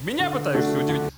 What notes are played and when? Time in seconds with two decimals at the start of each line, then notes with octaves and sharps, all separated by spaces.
0.19 D3
0.54 A3 D4 F#4
0.89 D3